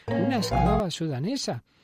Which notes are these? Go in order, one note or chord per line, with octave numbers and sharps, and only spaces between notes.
A2 A#3 C#4 A#4
F3 B4
A#1 C3 F3 F5 G#5
G#3 G#4 F5